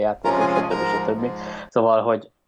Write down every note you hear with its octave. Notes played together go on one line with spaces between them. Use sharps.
C3 F3 G#3 C#4 F4 A#4 A#5
G#4 G#5
G#4 G#5
G#2 F3 G#3 A#4 A#5
G#2 F3 G#3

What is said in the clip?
játékok, stb. stb. Szóval, hogy